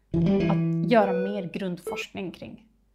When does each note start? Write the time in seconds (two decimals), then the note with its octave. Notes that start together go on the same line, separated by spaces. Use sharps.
0.14 E3
0.26 G3
0.40 E3
1.00 B4
1.87 A4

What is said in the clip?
att göra mer grundforskning kring